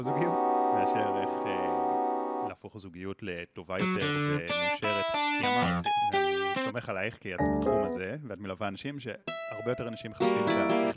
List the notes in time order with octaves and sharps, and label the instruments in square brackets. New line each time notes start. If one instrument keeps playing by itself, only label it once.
[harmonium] B3 C#4 D#4 F#4 G4
[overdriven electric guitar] F#3
D3
D4
E4
D4
B3
F2
G#5
G4
C4
[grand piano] D2 G3 D4 G#5 A#6
C4 G#4 E5
B3
[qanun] E5
G3 A#3 F#4
E4 D5
G3 A#3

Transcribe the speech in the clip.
זוגיות, מאשר איך... אה, להפוך זוגיות לטובה יותר ומאושרת. כי אמרת, ואני סומך עלייך כי את בתחום הזה, ואת מלווה אנשים, שהרבה יותר אנשים מחפשים את ה... איך